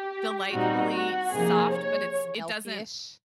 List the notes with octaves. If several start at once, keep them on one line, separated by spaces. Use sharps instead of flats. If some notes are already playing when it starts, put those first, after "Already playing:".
Already playing: G4
A#2 G3 C4 D#4 F#4
F#4
C3 F3 A#3 D#4 G#4
C#5